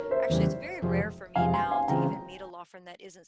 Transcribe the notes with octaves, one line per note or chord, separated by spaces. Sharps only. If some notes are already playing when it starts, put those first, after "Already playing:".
Already playing: A#4 C#5
C5 E5
E2 C#3 E3 G3
F2 C3 F3 G#3
F2 C3 F3 G#3 F5 G#5
G#5 C6
F5 G#5
C#3 E3 G#3 C4 F4 G5 A#5